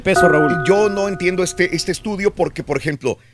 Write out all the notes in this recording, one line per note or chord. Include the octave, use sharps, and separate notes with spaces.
F#4 F5 D#6 F#6